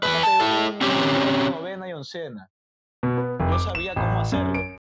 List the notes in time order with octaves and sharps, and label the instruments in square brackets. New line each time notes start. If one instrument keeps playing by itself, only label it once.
[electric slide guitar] E2 G2 B4
A5
E4 A4
C4 C#4 G4
[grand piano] B2
B3
F1
D6
E7
A1
F#2
D7